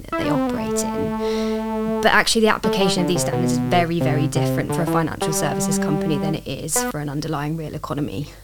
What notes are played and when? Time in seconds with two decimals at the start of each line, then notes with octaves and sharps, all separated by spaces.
0.12 E4
0.24 D4
0.35 C4
0.47 B3
0.58 A3
2.64 A3
2.81 G3
2.98 D3
3.15 C3
3.33 B2
4.01 C3
4.35 C3
4.69 D3
4.87 E3
5.21 G3
6.76 B3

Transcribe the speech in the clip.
that they operate in. But actually, the application of these standards is very, very different for a financial services company than it is for an underlying real economy